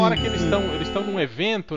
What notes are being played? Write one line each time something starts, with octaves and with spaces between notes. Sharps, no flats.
D1 F#3 G#3 A3 C4 F#7